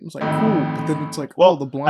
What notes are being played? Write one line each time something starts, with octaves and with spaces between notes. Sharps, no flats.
G#1 F2 A2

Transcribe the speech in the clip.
It's like cool, but then it's like, Well, oh, the blind.